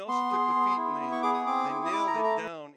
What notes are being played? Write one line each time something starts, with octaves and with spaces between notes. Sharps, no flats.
B3 C6
G#4
B3
E4
B3
C#6
G#4 D6
D#6
C4 D6
E4
D#6
E4 D6
A#5
A3
A#5